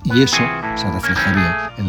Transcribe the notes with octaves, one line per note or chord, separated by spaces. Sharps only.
B3 B4
E3 C4 F4 F#4 G#4 G#5
A2 E3
A#3 C#4
D#3 E3 C4 C#4
A3 G#4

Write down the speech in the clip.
y eso se reflejaría en